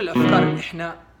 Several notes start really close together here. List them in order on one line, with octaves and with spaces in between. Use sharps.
B2 D#3 F#3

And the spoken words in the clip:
الأفكار اللي إحنا